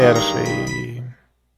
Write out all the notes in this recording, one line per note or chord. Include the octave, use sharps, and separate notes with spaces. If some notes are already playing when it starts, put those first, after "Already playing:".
Already playing: G2 D#3 G#3
A#5
B5
B5